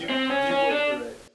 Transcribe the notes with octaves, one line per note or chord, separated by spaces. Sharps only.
C4
C#4
C#4
D4